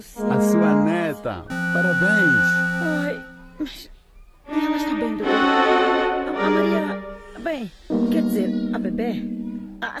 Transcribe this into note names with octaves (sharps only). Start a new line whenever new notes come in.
G#3 A#3
F3 C4 F#6
D4 D#4
C4 C#4 F#4 A4 D#5 F#5
G3 G#4 A#4 D5
G3 A#3 B3 D#4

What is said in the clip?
sim. a sua neta. Parabéns. Ai, mas. E ela está bem, doutor? A, a Maria. Bem, quer dizer, a bebê? Ah,